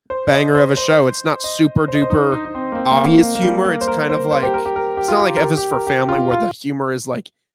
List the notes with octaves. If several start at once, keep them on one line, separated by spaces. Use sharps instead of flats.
C5
D#5
C5
C5
D#5
C5
D#5
C5
D#4
D#4
D#4
C4
A#3
C4
A#3
A#3
A#3
G3
A#3
C5
A#4
C5
C5
G4
A#4
G4
A#4
G4
F4
G4
A#4
G4
G4
A#4
G4
F4
F4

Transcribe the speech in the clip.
banger of a show it's not super duper obvious humor it's kind of like it's not like f is for family where the humor is like